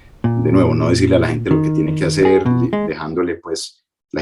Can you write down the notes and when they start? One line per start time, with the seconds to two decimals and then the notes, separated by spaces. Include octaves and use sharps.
0.24 A#2
1.51 D#3
2.25 G#4
2.46 B2
2.73 G#3